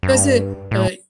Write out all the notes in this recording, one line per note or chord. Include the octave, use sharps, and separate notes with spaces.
F#2
G2
A2